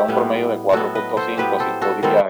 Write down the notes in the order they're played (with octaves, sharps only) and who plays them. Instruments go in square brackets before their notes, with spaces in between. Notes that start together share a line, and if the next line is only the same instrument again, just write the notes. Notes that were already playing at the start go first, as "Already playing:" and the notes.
Already playing: [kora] E4 G4
A2 G3 B3
A2 F#3 B3 F#4 A4
B4 D#5
A4 C5
A2 F#3 B3 G4 B4
A4 C5
F#4 A4
D#3 G3 B3 A4 C5